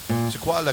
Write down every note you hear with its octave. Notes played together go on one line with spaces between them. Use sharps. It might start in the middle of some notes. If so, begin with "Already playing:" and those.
A#2